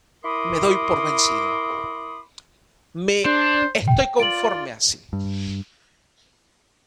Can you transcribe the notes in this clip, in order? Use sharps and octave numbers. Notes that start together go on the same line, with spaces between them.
E4 A#4 B5 C6 D6 D#6
D4 C5
G5
F4 D5 D7 F#7
G2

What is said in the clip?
me doy por vencido, me estoy conforme así.